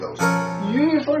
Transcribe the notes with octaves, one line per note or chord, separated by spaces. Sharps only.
F3 C#4 A4 A#4 C#5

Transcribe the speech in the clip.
those. Usually,